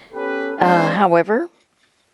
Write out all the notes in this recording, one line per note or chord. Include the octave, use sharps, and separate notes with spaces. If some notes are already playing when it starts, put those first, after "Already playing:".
B3 C#4 G4 A4 B4
G#3 C4 D4 D#4 F4 C5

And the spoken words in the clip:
Uh, however,